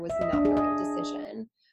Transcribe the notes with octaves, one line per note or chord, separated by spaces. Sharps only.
E5
D#5
D4
G#4
D#5